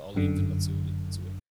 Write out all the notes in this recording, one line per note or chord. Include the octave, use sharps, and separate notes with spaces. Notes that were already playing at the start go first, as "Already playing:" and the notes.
G1 F#2 D3